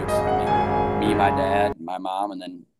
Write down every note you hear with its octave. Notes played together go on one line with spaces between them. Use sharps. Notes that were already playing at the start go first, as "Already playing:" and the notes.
Already playing: G#1 F#2 C#3
D#5
F#5
G#1 F#2 C#3 G#5
F#2 C#3 G#3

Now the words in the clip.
It's normally me, my dad, my mom, and then